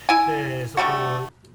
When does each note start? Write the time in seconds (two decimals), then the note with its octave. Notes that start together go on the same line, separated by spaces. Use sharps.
0.09 E4 G#5
0.77 D3 G3 A3 F#4